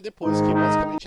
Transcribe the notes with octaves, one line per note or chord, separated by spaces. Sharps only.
G#2 D#3 D#4
D#4